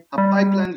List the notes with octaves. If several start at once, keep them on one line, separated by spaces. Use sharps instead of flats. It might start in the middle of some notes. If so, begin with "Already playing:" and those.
G3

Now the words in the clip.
הפייפליין